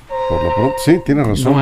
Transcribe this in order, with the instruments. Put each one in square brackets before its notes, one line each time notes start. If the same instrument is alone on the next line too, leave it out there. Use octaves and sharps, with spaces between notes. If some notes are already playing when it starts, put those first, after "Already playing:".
[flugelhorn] C5 [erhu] A#5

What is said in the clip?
Por lo pronto, sí, tienes razón.